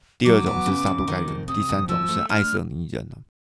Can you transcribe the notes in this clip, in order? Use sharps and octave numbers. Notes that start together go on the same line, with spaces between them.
F#3 D6
B3
C#3
F2
D#3
F2
C3 D#6
F2
F3 E6
A3
D3 F6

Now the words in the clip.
第二种是撒都该人，第三种是艾瑟尼人